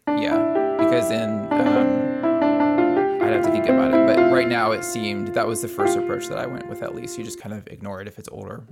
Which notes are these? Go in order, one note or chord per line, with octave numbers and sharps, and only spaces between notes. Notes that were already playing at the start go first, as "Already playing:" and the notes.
D4
E4
G4
E4
D4
C4
D4
C4
E4
D4
D4
F4
G4
F4
F4
E4
C4
E4
F4
G4
F4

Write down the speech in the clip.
Yeah, because then um, I'd have to think about it. But right now, it seemed that was the first approach that I went with. At least you just kind of ignore it if it's older.